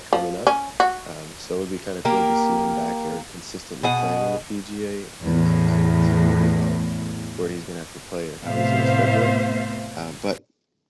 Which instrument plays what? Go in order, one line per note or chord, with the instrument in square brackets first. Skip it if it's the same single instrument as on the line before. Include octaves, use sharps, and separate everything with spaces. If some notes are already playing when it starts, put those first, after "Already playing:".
[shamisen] F3
C#4
F#4
[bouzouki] A#3 G4 A#4
B2 G#4 F#5
[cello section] E2 A2
A2 C3 B3 C5 E5 F5